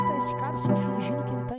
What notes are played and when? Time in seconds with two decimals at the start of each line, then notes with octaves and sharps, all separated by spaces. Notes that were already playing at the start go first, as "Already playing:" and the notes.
Already playing: B2 G3 B5
0.65 B2 G3